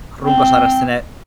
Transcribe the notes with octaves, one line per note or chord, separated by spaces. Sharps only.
C4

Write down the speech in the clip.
runkosarjassa ne